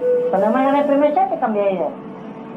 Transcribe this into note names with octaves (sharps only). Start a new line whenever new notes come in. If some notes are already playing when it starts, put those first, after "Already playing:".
Already playing: B4
D5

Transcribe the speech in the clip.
Cuando me gané el primer cheque cambié de idea.